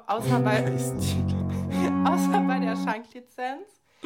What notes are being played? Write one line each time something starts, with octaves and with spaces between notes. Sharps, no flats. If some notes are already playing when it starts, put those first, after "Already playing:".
C3 B3
F#1
F#3 C#4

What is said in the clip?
außer bei, außer bei der Schanklizenz.